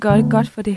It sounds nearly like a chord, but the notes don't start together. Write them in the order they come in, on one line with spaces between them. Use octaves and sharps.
D3 A3 B3